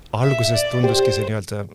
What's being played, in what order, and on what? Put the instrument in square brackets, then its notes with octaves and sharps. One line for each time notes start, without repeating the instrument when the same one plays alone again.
[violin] E5
D5
[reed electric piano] G4 [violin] C5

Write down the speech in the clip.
alguses tunduski see nii-öelda,